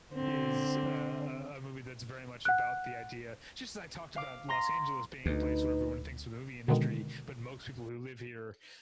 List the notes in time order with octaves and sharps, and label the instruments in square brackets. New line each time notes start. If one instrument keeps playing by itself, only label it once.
[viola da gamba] D3 C4
[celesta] F#5 F#6
[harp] F5 D6
A#5 C6 A#6
[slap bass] D2 [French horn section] D#4 B4
[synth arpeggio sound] B2 D3 D#3 G#3